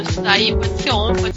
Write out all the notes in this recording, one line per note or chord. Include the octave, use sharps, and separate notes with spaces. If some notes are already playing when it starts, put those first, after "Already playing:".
Already playing: E3
F#3
A3
G3
F#3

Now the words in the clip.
Isso daí pode ser homem, pode